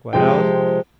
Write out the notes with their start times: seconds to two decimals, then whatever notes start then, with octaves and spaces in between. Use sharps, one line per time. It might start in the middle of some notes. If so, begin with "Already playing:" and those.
0.13 C3 F3 G#3 G5